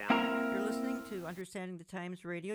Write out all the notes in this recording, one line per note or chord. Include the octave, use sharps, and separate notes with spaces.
A#3 C4 E4 A#4 A#5